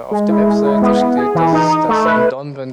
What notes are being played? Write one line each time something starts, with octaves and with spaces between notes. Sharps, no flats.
G#3
E4
G#3
E4
B3
B3
G#4
E3
D#4
D#4
A3
B4